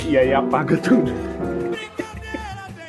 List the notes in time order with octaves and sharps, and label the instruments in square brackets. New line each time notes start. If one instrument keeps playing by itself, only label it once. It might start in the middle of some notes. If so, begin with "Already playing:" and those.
Already playing: [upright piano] B3 E4 G#4
F#3 B3 E4 G4
F#3 B3 E4 G4
C#3 F3 A#3 C#4 F4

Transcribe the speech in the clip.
E aí apaga tudo.